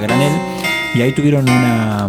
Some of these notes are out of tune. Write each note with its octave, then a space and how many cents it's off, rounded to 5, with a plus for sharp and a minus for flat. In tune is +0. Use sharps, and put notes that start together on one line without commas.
F#3 +0 C4 +0
D#4 +30 F5 +10
D4 +45 F4 +0 F#5 +20